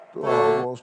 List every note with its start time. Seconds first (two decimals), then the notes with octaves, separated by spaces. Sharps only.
0.23 D3 F#3 A3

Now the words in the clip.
og har vært